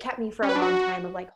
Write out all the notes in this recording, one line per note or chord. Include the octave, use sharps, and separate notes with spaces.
C#4
B4
D4
F#4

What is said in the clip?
kept me for a long time of like